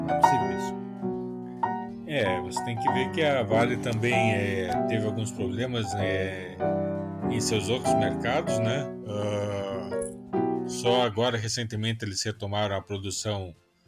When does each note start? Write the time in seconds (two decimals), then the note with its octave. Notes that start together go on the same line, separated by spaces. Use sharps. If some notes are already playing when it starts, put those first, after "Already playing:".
Already playing: E2 C#3 E3
0.08 D5 F#5
0.23 F#5 A#5
0.39 B2 G3
1.02 B2 F#3
1.63 A#2 G3 F#5 A#5
2.25 B2 F#3 G5 B5
2.56 F#5 A#5
2.77 G5
2.87 G2 D3 F#3 F#5 A#5
3.49 E2 D3 G3
4.11 A#2 F#3 E5 G5
4.68 F#5
4.74 B2 G3 E5 G5
5.36 E2 B2 F#3
5.84 G5
5.91 F#5
5.99 F#2 D3 G3 C#5 E5
6.60 G2 E3 G3 D5 F#5
7.22 E2 D3 F#3
7.85 E2 C#3 E3 G3 E5 G5
8.46 B2 F#3 C#5 E5
9.09 B2 G3
9.71 B2 G3
9.91 A#4 C#5
10.33 B2 F#3 E4 G4
10.86 G4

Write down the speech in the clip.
Não é possível isso. É, você tem que ver que a Vale também é, teve alguns problemas é, em seus outros mercados, né? Uh, só agora recentemente eles retomaram a produção